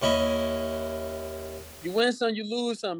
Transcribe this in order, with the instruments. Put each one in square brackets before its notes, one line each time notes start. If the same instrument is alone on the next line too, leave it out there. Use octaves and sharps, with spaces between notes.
[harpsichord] D#2 C#4 E4 D#5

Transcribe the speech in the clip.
You win some, you lose some.